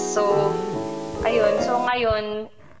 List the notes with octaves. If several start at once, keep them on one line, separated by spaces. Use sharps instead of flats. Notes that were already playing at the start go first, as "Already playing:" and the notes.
Already playing: F#3 B3 E4 F#4 G#4
F#4 G#4
G4 A4
D#3 G#3 C#4 E4
G#4 A#4
C5 D5
C#5 D#5
F3 G#3 B3 D#4 D#5 F5